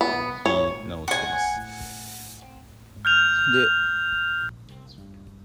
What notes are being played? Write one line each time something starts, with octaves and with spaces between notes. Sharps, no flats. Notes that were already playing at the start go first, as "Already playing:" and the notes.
B3
C#5
F#5 G#5
F6 G6 F7